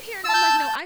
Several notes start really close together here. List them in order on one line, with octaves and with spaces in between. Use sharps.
E6 A5 G6